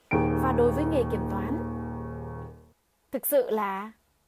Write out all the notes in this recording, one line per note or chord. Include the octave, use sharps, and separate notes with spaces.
D#1 D#2 D#3 G#4 G5 D7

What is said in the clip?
Và đối với nghề kiểm toán, thực sự là